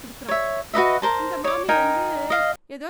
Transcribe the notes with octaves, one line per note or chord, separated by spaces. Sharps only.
C#5 E5
F#4 B4 D#5 E5
A#4 C5 A5
C#5 D6
D#4 A#4 G5 G#5
D#5 F5